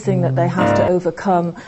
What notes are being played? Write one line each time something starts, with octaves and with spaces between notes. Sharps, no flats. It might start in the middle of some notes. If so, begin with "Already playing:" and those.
C3
C#2 G#2 A#3 D5